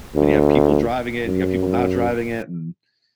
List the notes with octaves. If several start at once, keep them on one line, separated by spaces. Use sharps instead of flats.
D2
F#2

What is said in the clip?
when you have people driving it and you got people not driving it, and